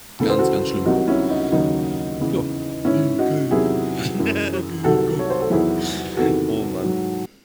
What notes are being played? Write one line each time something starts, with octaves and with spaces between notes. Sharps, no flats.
C#2 C#3 E3 A4
C5
F#4 A4
C2 C3 D#3 F#3 D#4 F#4
C#4 E4
D#4
D#2 C#3 F#3 D#4
E2 C#3 E3
G#2 E3 C#4 E4
D#4 F#4
E2 C3 D#3 F#3 E4 G#4
F#2 E3
C2 C3 D#3 F#3 F#4 A4
C#5
C5
A4
E2 D#3 F#3 E4 G#4
E2 C3 D#3 F#4 A4
G#2 F#3